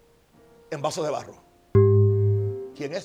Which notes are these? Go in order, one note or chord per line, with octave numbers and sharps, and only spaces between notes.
G#2 G4